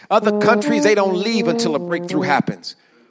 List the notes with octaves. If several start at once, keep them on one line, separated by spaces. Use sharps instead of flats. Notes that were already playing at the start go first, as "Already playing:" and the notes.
G#3
D4
G#3
A#3
F3
F#3